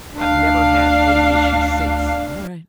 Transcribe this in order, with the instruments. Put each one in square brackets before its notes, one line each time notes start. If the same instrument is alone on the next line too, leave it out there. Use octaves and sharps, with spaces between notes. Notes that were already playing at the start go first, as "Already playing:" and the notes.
[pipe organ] D2 [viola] D4 F5